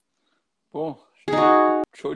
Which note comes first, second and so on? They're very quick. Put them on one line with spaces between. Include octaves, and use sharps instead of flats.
G#4 D#4 F#4